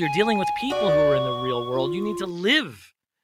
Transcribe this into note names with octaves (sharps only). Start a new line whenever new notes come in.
G#5
F#4 D5 C#6
F4